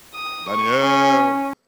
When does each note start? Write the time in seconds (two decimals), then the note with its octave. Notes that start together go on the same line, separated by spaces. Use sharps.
0.14 D#6
0.49 C#6
0.85 C#4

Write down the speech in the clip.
Daniel.